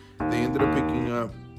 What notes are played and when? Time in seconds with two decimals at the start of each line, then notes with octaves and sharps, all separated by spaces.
0.20 D#2
0.59 D#2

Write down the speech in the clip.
they ended up picking up